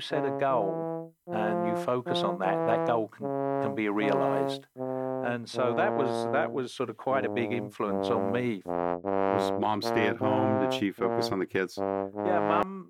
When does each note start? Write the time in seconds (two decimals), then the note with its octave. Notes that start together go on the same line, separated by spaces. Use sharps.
0.12 C#3
0.50 E3
1.28 F3
2.06 F3
2.44 E3
3.22 C#3
4.00 C#3
4.78 C3
5.55 A#2
7.11 G#2
7.88 G2
8.66 F2
9.05 G2
9.83 A#2
10.22 C3
10.99 A#2
11.77 G2
12.16 G#2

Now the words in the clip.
set a goal and you focus on that, that goal can can be realized. And so that was that was sort of quite a big influence on me. Was mom stay at home? Did she focus on the kids? Yeah, mum